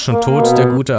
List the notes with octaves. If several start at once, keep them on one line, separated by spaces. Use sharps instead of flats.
A#3
B2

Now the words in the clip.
schon tot, der gute